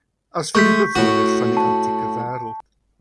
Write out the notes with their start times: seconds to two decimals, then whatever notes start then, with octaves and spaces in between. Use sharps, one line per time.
0.55 G#3 A3 C#6 G6 B6
0.95 A2 F#4
1.57 A5